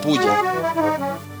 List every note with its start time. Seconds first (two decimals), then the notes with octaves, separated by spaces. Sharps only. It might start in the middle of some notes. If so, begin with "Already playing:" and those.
0.15 F#4
0.23 G#2 G#4
0.42 F#4
0.51 E3
0.61 E4
0.75 E4
0.79 G#2 D#4
0.98 C#4
1.07 E3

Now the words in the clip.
puya.